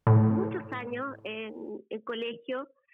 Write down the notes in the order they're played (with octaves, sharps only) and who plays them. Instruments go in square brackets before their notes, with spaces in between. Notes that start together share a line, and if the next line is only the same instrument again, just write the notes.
[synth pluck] A2